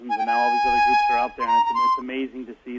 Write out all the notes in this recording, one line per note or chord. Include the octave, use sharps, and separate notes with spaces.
G#5
G5
G#5
C6
A#5
A#5
C6